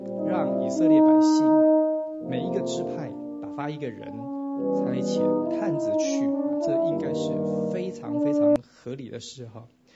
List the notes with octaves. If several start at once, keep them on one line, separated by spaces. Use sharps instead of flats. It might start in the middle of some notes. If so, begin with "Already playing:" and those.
Already playing: A#2 G3 C4
D#4
E4
D#4
F2 C3 F3 A#3
D4
C#4
E2 B2 G3 B3
D#4
E4
D#4
C#4
D4
E4
G2 D#3 G3 A#3
D4